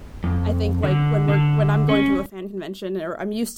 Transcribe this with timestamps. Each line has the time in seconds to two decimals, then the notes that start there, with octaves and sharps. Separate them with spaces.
0.24 F2
0.83 D3
1.28 D3
1.89 C#4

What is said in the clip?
I think like when we're when I'm going to a fan convention or I'm used